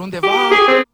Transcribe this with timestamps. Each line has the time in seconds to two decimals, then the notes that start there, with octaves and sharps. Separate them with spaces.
0.23 G4
0.51 G#4
0.68 C4